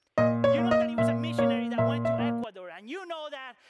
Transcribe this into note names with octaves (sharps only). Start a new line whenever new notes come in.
A#2 D#5
C#5
A#3
D#5
A#2 E5
A#3 C#5
A#2 E5
E5
A#3